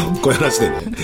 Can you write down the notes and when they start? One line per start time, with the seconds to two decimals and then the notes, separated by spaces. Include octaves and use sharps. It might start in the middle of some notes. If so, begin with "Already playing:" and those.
Already playing: F4 G4 B4
0.28 B4
0.45 A4
0.59 G4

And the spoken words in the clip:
こういう話でね。